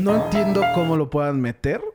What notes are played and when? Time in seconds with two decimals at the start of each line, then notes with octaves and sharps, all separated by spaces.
0.09 E1 D#5
0.35 E5
0.49 E1
0.62 F5